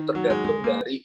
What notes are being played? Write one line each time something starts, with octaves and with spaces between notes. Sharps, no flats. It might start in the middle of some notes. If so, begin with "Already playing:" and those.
Already playing: D#3
F#3
G#3
G#3
A#3